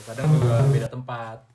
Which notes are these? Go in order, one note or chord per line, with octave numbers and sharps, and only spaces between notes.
D#3
B2
C#3